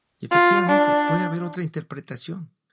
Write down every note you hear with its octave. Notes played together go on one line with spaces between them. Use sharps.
F4
D4